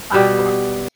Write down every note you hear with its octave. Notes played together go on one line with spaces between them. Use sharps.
B2 G3 E5 G5